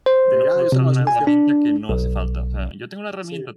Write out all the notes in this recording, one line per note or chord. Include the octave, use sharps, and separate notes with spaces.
C5
C3
G#5
D4
B1